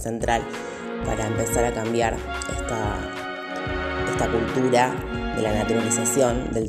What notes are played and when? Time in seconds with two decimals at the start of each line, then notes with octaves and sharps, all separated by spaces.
0.25 F3 A#3 C#4 G#4 B4
1.05 A#4 C#5
1.45 A#4 C#5
1.86 F#3 C#4
2.26 C#5 F5
2.66 D#5 F#5
3.46 D#3 F#3 C#4
5.07 F#3 A#3 C#4 F5 G#5